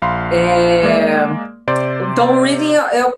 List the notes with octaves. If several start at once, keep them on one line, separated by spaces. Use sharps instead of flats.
A#1 F5 B5 C6
G#3 A#3 D5
C3 C5 D5 C6 D7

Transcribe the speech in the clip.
É... Então, o reading é,